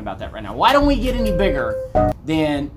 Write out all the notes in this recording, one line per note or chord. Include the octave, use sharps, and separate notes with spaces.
E1
C5
E1 F#2 A#2 D4 D#5 F#5